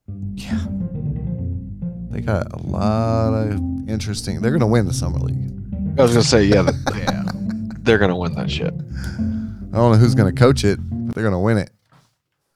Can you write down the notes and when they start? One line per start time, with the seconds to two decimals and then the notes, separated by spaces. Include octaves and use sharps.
0.08 G2
0.23 G1
0.37 G1
0.51 F2 A3
0.65 G1 G3
0.80 G1 F3
0.94 A#2 D#3
1.05 D3
1.09 C2
1.16 D#3
1.24 A#2 F3
1.38 F2
1.52 G1
1.67 G1
1.81 A#2 F3
1.96 A#1
2.10 A#2
2.24 F2
2.40 F1
2.54 F1
2.68 D#2 G3
2.83 F1 A3
2.97 F1 A#3
3.07 D4
3.11 F2 C4
3.26 F1 C4
3.40 F1 D4
3.54 F2 C4
3.69 F1
3.84 F1
3.99 A2
4.13 A#1
4.27 A2
4.41 A#2 A3
4.56 A#1
4.70 A#2
4.85 C3
4.99 D2
5.14 C3
5.29 G2
5.42 G1
5.58 G1
5.72 D#2 G3
5.86 F1 D#3
6.00 F1 F3
6.15 C3 D#3
6.29 D2
6.44 C3
6.58 F2
6.73 G1
6.88 G1
7.02 A2 G3
7.13 G3
7.16 A1
7.24 F3
7.31 A2 G3
7.45 G2 A3
7.60 G1
7.74 G1
7.89 F2
8.03 F1
8.18 F1
8.26 F3
8.31 D3 G3
8.47 D2 D#3
8.61 D3 F3
8.75 A#2
8.90 C2
9.04 A#2
9.19 F2 A3
9.33 G1
9.48 G1
9.62 G2
9.76 G1
9.92 G1
10.05 C3 C4
10.20 D2
10.35 C3
10.49 D#2
10.63 F1
10.77 F1
10.92 A#2 A#3